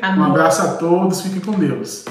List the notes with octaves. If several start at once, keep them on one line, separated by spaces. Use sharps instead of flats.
D#4
C#4
C#5